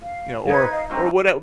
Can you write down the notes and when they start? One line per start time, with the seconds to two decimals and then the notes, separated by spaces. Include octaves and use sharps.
0.02 F5
0.49 D#4 B4 C5 G#6
0.70 D#5 F5
0.90 G2 F#3 C4 A#5